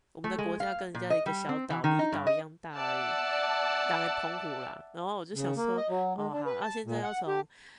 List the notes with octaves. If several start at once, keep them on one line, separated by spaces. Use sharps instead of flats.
A3
G#3
F5
A#2
D#5
G3
C4
E3
D#3
D#4
G2
D#5
D5 E5 F#5 A5
C#3
A#3
D#5
F#3
G#3
D4
B4
A5
A#2
F#5
G4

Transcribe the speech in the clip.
我们的国家跟人家一个小岛、离岛一样大而已，当个澎湖啦。然后我就想说，哦好，那现在要从